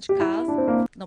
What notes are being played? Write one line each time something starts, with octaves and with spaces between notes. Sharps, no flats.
G4
E4
D4
C4
A#3